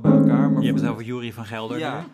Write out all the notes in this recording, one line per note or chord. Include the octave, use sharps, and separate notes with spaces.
D#3 G#3 A3 C4 C#4